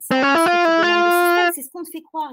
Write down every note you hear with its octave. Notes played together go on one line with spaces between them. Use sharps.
C4
C#4
E4
F4
E4
F4